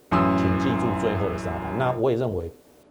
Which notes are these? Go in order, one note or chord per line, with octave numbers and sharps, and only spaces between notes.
A1 F#2 E3 C6 D#6 E6